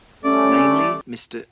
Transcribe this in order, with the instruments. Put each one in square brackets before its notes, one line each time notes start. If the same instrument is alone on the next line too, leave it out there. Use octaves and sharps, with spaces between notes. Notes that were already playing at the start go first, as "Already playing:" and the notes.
[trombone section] G3 A3 [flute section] C#4 [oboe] D5